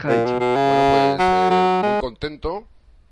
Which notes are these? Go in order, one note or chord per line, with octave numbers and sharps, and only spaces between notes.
A#2
B2
B2
C#3
F#3
F#3
G#3